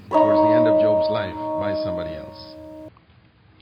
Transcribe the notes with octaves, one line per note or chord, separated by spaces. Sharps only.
D#4 C#5 B5